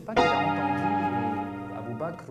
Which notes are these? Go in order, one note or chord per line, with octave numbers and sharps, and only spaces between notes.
C#2 G2 B3 F4 F5 G#5 A#5 D#6